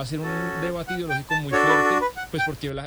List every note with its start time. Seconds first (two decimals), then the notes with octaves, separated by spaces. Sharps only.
0.23 C#4 F#4 A4
0.88 F#5
1.10 G5
1.30 A5
1.52 D4 F#4 A4 C#5
1.69 B4
1.84 A4
2.01 B4
2.17 F#5
2.39 G5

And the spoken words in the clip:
a ser un debate ideológico muy fuerte, pues porque